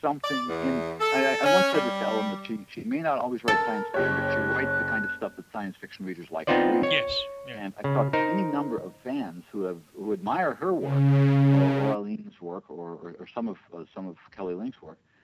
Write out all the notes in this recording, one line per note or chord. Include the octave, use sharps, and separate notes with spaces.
D5
E2
A4
C#4
G3
A4 A#4
F#1 G4 C#5 F#6
B3 C4 D#4 F4 C5 D5
C#5
C#3
D#4 A#4 C5
C#3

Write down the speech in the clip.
something in. I, I once said this to Ellen that she she may not always write science fiction, but she writes the kind of stuff that science fiction readers like to read. Yes. Yeah. And I've talked to any number of fans who have who admire her work, or, or Eileen's work, or, or, or some of uh, some of Kelly Link's work,